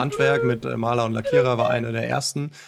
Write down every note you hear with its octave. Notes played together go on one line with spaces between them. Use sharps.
G#4
A#4
C#5
B4
D#5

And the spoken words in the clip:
Handwerk mit äh, Maler und Lackierer war einer der ersten.